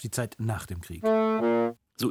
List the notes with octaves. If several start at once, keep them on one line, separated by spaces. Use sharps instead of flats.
A3
A#2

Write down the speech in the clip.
die Zeit nach dem Krieg. So